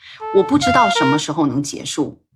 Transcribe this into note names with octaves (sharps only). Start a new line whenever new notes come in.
A4
F5
A#4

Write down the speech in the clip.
我不知道什么时候能结束，